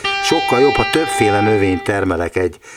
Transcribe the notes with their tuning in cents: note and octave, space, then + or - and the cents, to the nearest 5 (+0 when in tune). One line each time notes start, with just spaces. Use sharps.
G4 +15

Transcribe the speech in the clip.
sokkal jobb, ha többféle növényt termelek egy